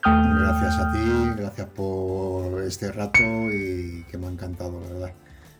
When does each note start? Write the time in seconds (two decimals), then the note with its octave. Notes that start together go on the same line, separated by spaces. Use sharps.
0.03 D#2 A3 G5 D#6 F6 G6
3.14 C#7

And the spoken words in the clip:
Gracias a ti, gracias por este rato y que me ha encantado, la verdad.